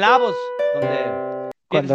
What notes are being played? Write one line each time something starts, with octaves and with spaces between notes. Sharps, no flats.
B4
D5
C3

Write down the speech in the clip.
Lavos, donde... Cuando